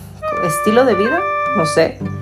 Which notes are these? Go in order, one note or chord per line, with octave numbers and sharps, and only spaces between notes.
D#5
D5
D5
C5
D5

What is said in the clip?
estilo de vida, no sé